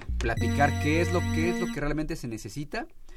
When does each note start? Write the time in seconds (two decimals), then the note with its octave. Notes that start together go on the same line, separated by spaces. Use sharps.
0.09 A#1
0.37 F#2 A#3 B6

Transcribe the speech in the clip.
platicar qué es lo que es lo que realmente se necesita